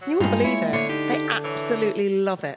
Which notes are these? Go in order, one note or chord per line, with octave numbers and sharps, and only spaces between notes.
F#3
G2 G#3 D#4 F4
A#3 E4 C#5 E5
D3 C#5
D#4 G4
E3 C#5 E5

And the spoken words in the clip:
You wouldn't believe it. They absolutely love it.